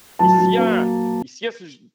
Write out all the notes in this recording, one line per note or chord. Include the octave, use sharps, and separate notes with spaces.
F#3 A5
F#3
A#3